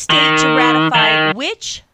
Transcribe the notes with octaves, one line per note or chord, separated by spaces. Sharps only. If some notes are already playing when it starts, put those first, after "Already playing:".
D#3
D#3